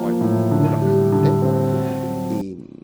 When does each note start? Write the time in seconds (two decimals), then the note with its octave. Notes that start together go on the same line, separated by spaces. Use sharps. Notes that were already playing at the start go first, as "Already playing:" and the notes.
Already playing: F3 A#3
0.21 A2
0.51 D3
0.82 G3
1.12 D3
1.42 C4
1.72 F#4
2.03 F#3